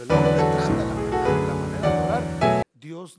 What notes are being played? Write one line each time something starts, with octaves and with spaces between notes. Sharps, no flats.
E2 D3 F#3 B4 D5
B4 D5
F#4 A4
B1 A2 E3
G#4
F#4 A4
F#2 D3 A3 D4 G#4 B4
E2 D3 F#3 D5 F#5
B2 F#3 A3 E5 G#5